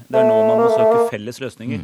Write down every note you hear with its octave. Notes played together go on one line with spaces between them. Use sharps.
A3
A#3
A3
A3
A#3